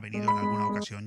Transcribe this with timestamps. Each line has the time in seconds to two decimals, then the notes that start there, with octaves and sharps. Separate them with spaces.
0.14 G#3
0.28 B5
0.42 G#3
0.69 G#3